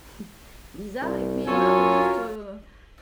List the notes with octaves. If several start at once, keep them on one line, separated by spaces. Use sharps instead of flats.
C2
F#2 F#3 F4 A4 C#5 G#5